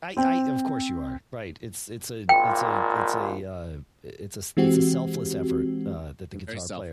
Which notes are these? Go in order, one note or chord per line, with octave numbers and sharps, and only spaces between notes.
C4 G5
G#1 A#2 G5
E3 G#3 C4 F#4 G4